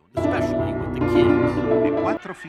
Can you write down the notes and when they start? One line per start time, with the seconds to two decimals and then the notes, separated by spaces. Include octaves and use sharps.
0.17 B1 E4
0.24 D4
0.31 E4
0.38 B2
0.59 B1
0.80 B1
1.01 B2 D4 F4
1.15 D4 F4
1.22 B1
1.29 D4 F4
1.43 B2 D4
1.57 D4
1.64 A3
1.71 E4
1.85 A3 D4
1.97 E4